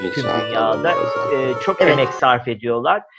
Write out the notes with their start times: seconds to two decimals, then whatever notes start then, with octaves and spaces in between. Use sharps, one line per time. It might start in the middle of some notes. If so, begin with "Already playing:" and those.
Already playing: B4
0.23 D5
0.71 A#4
0.85 A#4 C#5
0.97 G#4
1.07 A4
1.14 A#4
1.23 A4
1.31 A#4
1.39 A4
1.47 A#4
1.55 A4
1.81 G#4 C5
1.91 G4
2.00 F#4